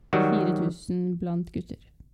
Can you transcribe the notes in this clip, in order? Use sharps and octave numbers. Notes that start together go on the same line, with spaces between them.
D#3 F#3 G3 F#4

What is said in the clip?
4000 blant gutter